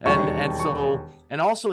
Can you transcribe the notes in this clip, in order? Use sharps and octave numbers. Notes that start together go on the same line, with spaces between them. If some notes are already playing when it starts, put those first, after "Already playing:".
E1 D#2 D#3 G3 C#6
C#6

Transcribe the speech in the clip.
right. and so and also